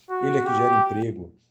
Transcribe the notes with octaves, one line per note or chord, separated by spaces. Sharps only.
F#4
G4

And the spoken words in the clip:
ele é que gera emprego,